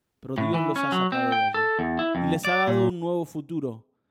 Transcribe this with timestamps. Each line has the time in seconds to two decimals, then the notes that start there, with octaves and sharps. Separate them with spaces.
0.38 A2
0.54 E3
0.76 C#4
0.92 F#3
1.12 C4
1.32 G5
1.54 A4
1.79 E2
1.99 E4
2.15 F2
2.45 D5
2.67 A#2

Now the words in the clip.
pero Dios los ha sacado de allí y les ha dado un nuevo futuro,